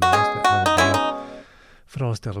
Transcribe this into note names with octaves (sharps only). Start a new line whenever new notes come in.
F#4
B2 G#3 C#4 G#4
F#4
D#4
B2 G#3 C#4 E4
D#4